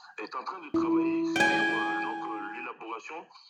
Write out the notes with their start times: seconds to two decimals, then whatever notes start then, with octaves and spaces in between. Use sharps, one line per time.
0.74 E4
1.36 G5 G#5